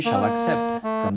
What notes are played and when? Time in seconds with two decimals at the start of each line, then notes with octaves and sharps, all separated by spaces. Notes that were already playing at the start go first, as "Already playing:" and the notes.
0.05 A#3
0.12 C4
0.20 A#3
0.84 A3